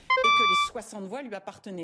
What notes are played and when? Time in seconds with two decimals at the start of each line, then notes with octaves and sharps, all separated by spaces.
0.10 C6
0.17 C5
0.24 D6